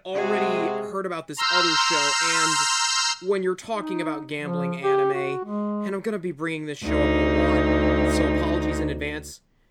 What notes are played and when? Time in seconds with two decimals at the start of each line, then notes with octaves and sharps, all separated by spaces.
0.15 C3 G#3 F#4 G#4
1.37 A#5 C6 E6 F6 G6
3.75 D#4
4.39 F3
4.83 G4
5.14 F#4
5.45 G#3
6.84 D2 D#4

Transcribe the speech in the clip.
already heard about this other show and when you're talking about gambling anime, and I'm going to be bringing this show up a lot, so apologies in advance.